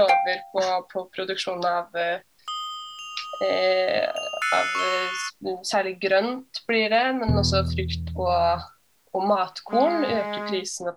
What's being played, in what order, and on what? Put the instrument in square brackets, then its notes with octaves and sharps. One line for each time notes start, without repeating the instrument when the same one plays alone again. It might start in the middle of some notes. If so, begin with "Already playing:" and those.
[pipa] F5 G5
[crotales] D#6 G7
F7
F7
E6 F#6 A6 C7 C#7 D#7
C#6 E6 G7
[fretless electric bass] E2 B2
[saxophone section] G#3